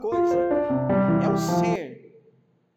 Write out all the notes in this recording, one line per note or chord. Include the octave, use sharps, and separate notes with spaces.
F4
C5
D4
C3
G3
E3
G4
F3